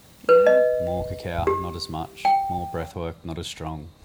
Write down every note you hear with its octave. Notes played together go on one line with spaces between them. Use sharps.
B4
D#5
G4
G5